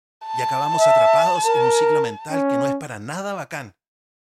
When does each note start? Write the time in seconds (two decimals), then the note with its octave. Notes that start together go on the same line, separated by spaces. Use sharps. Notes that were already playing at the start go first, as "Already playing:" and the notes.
0.26 A5
0.78 E5
1.46 A#4
2.31 C#4